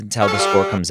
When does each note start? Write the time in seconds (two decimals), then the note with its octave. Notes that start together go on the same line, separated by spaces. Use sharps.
0.22 C#4
0.27 A4
0.33 F4
0.39 G3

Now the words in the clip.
until the score comes